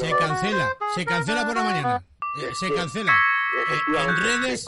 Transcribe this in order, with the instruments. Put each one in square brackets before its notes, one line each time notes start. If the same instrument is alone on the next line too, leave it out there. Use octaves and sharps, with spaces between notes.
[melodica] D5
F#4
C5
G#4
A#4
D4
F#4
B3
[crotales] D6
C#6 E6 G#6 A#6 B6 C#7
F#6 G6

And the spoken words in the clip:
Se cancela, se cancela por la mañana. Eh, se que, cancela. Eh, en redes,